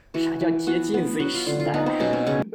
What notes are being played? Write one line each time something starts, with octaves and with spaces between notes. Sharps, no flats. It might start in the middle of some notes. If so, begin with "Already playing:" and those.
E3 F#4
E3
B3 F#4
B3
F#3 F#4
F4
D3 F4
F4
B3 D#4
C4
B2 C#4
C4
C#3 C#4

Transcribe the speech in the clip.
啥叫接近 Z 时代？